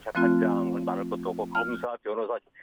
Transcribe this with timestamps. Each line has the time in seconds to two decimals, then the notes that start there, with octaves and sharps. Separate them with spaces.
0.15 F3 A3 C4 F4 F#6
1.55 F6